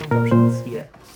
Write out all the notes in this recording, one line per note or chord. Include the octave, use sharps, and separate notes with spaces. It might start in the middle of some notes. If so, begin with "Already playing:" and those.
A#2 A#4
A#2 C5